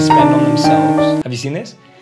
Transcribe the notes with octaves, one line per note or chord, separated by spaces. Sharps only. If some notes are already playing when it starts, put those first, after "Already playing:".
Already playing: D#3
A#5
D4 A5
D#3 G5
D5